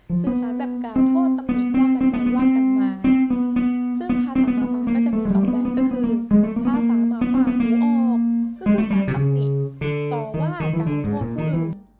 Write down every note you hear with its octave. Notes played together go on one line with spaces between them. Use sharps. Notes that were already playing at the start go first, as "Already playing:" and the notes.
F3
B3
C4
B3
C4
C4
B3
B3
C4
C4
B3
B3
B3
C4
B3
B3
A#3
A3
G#3
G3
A#3
B3
B3
C4
B3
A#3
G#3
A3
A#3
B3
A#3
B3
C4
B3
A#3
G#3
A3
G3
C3
C#3
D3
D#3
D#3
E3
D3
G#2
A#2
D#3
E3